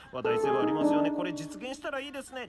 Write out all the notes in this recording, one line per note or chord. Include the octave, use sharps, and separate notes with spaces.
A4
G#4
D#4
D4